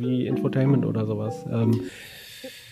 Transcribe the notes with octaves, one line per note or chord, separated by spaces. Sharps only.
G4 A4
G3 A3 D#4 F#4
C#3 E3 G3 B3 C#4 D4
A#4 B4 G5
B3 C#4 F4 F#4